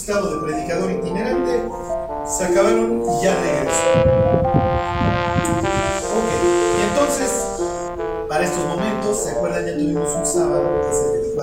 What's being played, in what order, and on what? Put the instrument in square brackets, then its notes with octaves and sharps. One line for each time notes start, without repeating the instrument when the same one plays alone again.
[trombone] A2 [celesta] D6
[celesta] D6
[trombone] C3 [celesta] F5
[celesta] A#4
A4
A5
[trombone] F3 [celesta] F4
[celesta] G5
[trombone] F3 [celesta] A#5
[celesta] E5
[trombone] D3 [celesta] A5
[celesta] A5
[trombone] A2 [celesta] F4
[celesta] F4
[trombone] A#2 [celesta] A#4
[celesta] F5
[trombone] C3 [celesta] A4
[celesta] D5
[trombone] E3 [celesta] C5
[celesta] C5
[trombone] E3 [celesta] C5
[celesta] F5
[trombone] F3 [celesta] G5
[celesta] C5
A5
D5
A5
E4
[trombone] G3 [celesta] F4
[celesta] E5
[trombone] F3 [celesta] A#4
[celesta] A#4
F4
A4
F5
A#4
[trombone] G3 [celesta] A#4
[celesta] E5
[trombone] F3 [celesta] F4
[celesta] F4
[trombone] E3 [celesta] A4
[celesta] A4
[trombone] D3 [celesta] F4
[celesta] C5
[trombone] C3 [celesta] C5
[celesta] C5
[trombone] A#2 [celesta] A4
[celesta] D5
A4
D4
[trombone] D3 [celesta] A4
[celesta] E5
[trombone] D3 [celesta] F4
[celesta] C5
A4
A4
A4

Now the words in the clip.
estado de predicador itinerante se acabaron y ya regresó. Ok, y entonces para estos momentos, ¿se acuerdan? Ya tuvimos un sábado que se dedicó